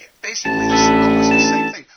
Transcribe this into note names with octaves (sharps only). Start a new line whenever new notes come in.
A1 A5
D4 A4 B4
A5